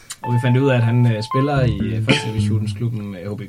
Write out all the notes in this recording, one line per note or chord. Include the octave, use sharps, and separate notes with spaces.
A5
C6
D2
A2
A4
G#2